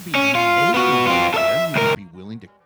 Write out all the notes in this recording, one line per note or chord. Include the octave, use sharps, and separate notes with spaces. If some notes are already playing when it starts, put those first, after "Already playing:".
C#4
F4
B3 F#4
C4 F4
A4 E5
C#2 A#4